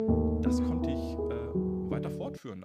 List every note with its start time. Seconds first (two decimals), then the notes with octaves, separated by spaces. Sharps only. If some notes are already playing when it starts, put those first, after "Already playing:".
Already playing: A3
0.08 D#2
0.45 B3
0.82 E4
1.19 G#4
1.54 F#3
1.91 D3